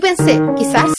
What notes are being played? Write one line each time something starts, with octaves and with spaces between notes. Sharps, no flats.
D#3
C#4
D#3 D#6